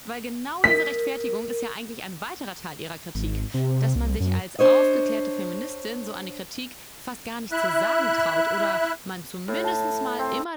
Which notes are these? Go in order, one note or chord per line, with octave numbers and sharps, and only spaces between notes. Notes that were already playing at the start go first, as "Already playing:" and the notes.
A#4 B6
G#1
C3
C2
F#2
D4 C5 C#5 D#5
E4 E5 F#6
A2
A5
C4